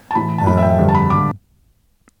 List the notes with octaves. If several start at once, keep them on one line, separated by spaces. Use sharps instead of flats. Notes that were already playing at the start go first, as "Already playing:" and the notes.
A5
A2 E3 B5
A5
A2 E3 B5
E5
G5
G2 D3
A5
B5
D3 D6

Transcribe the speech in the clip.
Euh,